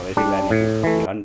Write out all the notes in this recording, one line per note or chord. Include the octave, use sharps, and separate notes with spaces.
G3 D4
A2
E3 A3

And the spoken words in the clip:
oli silleen niin kuin ihan